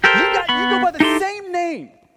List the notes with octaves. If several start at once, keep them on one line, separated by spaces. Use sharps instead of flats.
G4 A4 A#4 C5
B3 B5 C#6
D#4 E4 G4 A4 C6